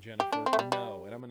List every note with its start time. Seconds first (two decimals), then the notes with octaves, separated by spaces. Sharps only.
0.20 G4
0.32 D4
0.46 C4
0.53 A3
0.59 G3
0.72 G3